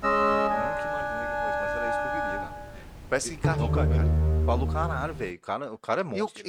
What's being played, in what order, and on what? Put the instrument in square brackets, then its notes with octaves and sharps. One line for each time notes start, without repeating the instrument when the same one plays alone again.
[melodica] G#3 C#4 D#5 E6
D4 G#5
[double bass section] D#2 [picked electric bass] D3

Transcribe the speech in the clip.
É. nunca imaginei que eu falasse, mas era isso que eu queria, cara. Parece que encaixou, João cara. Falou, caralho, velho, cara, o cara é E o, monstro.